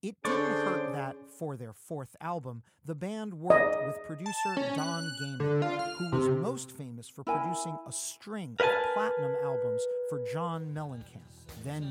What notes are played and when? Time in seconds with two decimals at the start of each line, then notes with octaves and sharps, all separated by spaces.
0.25 D3 C#4 G#4 C5 D5 C#6
3.50 D#5
4.26 A5
4.57 C#4
4.78 F#6
5.40 D3
5.62 F4
5.79 F6
6.12 C3
7.27 E4 A#4 G#5
8.60 A#4 B4 E5 G#5 A5